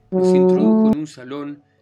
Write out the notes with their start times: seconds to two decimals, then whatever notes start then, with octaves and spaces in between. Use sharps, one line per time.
0.13 F#3
0.60 A3